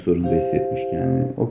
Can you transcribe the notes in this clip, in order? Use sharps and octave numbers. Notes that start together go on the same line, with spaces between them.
E4 G4 C5 F5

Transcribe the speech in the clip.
zorunda hissetmiş kendini. O